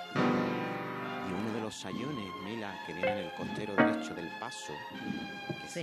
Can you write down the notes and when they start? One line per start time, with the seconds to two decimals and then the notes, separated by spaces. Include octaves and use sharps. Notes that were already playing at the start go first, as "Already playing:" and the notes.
0.16 B2 D3 D#3 F3 G3 B3
3.03 C5 F#5
3.78 A#3 C#4 D#4 F#5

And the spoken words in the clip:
Y uno de los sayones, Mila, que viene en el costero derecho del paso, que sí.